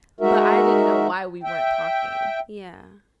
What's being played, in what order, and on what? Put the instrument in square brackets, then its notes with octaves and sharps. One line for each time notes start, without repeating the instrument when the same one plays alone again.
[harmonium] G#3 D#4 F#4 A#4 E5
E5 G5